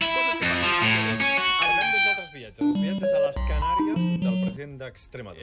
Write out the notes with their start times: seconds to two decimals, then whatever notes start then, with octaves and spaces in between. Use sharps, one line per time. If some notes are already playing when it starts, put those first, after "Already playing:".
0.02 E4
0.42 F2
0.62 F3
0.82 A2
1.20 C#4
1.37 F#4
1.63 G#5
1.82 G5
2.61 D4
2.75 G3
3.03 C#5
3.37 B1
3.62 B5
3.80 D#4
3.96 F3
4.22 F#3